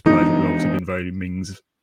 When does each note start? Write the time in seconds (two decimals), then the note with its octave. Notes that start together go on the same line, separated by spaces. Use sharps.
0.06 E3 G#3 B3 D4 D#4